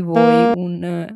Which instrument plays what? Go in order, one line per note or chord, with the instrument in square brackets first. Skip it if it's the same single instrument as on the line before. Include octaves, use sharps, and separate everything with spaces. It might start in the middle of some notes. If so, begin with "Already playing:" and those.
[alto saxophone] A#3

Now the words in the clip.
voi, un,